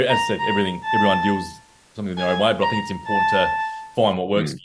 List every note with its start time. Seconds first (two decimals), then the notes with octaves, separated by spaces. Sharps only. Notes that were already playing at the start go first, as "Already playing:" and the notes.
0.09 A#5
0.39 A#5
0.84 A5
2.17 G#5
2.62 A#5
3.07 A5